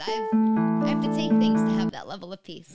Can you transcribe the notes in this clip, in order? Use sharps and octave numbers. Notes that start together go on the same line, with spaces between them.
A4
A3
E3
D4
A4
A3
E3